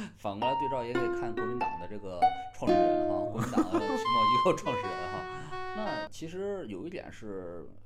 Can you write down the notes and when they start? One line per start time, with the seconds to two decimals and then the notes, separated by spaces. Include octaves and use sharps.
0.42 A#5
0.95 F4
1.37 F#4
1.61 A5
2.22 F#5
2.67 D#4 F4
3.80 A4
4.05 C6
4.65 B4
4.83 F#4
5.51 F#4
5.86 D#4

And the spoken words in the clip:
反过来对照，也可以看国民党的这个创始人哈，国民党的 情报机构创始人哈。那其实有一点是